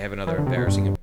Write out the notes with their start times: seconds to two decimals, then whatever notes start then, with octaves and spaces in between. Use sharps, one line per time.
0.27 E3
0.38 D3
0.47 C3
0.57 B2
0.67 G2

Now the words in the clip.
have another embarrassing.